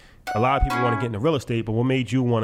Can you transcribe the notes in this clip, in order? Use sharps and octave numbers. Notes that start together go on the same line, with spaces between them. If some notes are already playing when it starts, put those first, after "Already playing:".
F#5
C#4 E4 G#4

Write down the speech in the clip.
a lot of people want to get into real estate, but what made you want